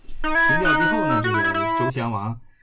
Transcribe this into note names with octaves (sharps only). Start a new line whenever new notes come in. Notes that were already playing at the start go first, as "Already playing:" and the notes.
D#4
E4 G#6
D#4
D#4 F#6
F#6
E6
F#4
F#6
E4
G#6
E4
E4